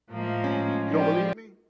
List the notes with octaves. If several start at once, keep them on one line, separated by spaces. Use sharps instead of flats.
A2 F3 G#3 A#3
C#4
F3 G3 G4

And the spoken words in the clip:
You don't believe me?